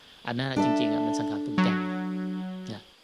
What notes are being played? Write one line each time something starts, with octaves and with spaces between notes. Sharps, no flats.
D4 A4 E5
F#3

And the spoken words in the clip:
อันนั้นจริงๆอะมันสังขารปรุงแต่งเนี่ย